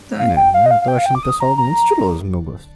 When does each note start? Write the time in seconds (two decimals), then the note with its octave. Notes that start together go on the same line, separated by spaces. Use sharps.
0.19 F5
0.37 G5
0.54 F5
0.66 D#5
0.71 F5
0.82 F5
0.88 G5
0.98 F5
1.06 G5
1.15 D6
1.23 D#6
1.40 A#5
1.58 A#5